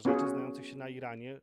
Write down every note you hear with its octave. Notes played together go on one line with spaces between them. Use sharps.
B3 C#4 F4 F#4 G#4